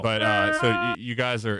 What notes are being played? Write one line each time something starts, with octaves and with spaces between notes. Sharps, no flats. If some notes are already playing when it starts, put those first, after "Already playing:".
D#4
F4